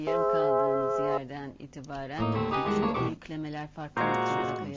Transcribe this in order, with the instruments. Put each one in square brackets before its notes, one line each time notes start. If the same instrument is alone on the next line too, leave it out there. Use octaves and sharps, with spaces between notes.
[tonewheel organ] G#4 C5 E5
[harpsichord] A2 A#3 D#4
D#2 D3 A3 C4
D#4 G4 B4 D#5 G#5
E2 D#3 G3 G#3 D4 F#5
D2 A#3 D4 C#5
C2 B2 G3 D4 C#6 D6
[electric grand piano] A#2 [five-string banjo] G#3 C5 [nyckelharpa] F#4 [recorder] A#5